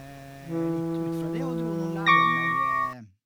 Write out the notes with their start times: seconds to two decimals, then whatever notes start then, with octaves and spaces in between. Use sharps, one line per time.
0.43 E3
2.06 C#6 D6 A#6